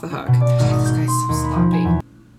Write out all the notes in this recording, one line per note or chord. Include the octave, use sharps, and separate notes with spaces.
C#4
B2
D5
G#1
D#6
G6
C6
D#2
B5
F3
G#5
E2